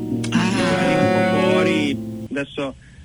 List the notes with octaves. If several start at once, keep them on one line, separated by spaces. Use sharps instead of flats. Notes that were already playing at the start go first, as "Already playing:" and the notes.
Already playing: A#2 F#3 A3 D#4
A#2
A3
F3 F#3
C4
A2